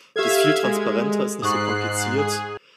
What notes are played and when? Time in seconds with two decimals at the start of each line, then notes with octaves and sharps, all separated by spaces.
0.16 G4 A4 E5 F5 G#6
0.63 G#3
1.42 G#2 C#6 D#6 F#6 C7
2.17 G#4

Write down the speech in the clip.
Das ist viel transparenter, ist nicht so kompliziert